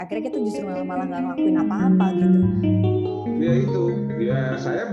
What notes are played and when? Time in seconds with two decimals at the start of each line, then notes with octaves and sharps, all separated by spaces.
0.12 D#4
0.33 G#4
0.54 C#4
0.76 C#4
0.96 C4
1.18 C4
1.38 D#4
1.59 G#3
1.79 F#3
2.00 F4
2.21 F#3
2.42 G#2
2.63 D#4
2.84 F#4
3.05 G#4
3.26 A#3
3.47 C#3
3.68 A#4
3.88 G#3
4.10 G#3
4.30 C#3
4.52 F4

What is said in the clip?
akhirnya kita justru malah malah nggak ngelakuin apa-apa gitu. Ya itu, ya saya